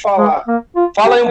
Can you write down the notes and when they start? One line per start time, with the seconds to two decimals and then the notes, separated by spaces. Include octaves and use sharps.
0.18 G#3
0.48 A#3
0.76 F4
1.05 G4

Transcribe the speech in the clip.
falar. Fala aí um